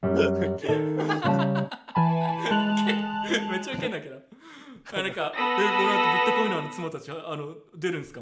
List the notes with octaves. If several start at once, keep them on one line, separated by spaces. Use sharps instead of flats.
F#2 G3
D#3 A4
C#3 G3 A5
E3 G#5 A5 B5
G#3 A5 F#6 F7 F#7
B3 A4 B5 D#6 E6 A#6